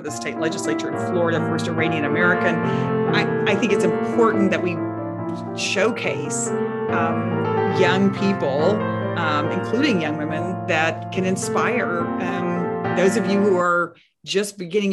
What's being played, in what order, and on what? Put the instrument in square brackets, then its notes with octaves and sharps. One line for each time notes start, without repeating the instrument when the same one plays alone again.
[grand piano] A#2 F4
E4
G3
E4
A2 A#3
E3 G3 A#3
A#2 A#3
A3
F3
A#3
C3 A3
A3
E3 G3 A#3
A3
A#2 A#3
A3
G3 A#3
E4
A2 E4
F4
F3 E4
D4
A#2 E4
G4
G3
A#4
C3 A4
A#3
G3 A3
A3
A2 A#3
E3 G3 A#4
A4
G4
C3 A4
F3
A2 A#4
C5
G3 D5
C5
A#2 A#4
A#4
F3
A2 F4
F3
C3 A#3
A3
G3
A#3
A#2 C4
G4
F3
A4
A#2 G4
F3 D4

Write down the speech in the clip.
the state legislature in florida first iranian american i i think it's important that we showcase um, young people um, including young women that can inspire um, those of you who are just beginning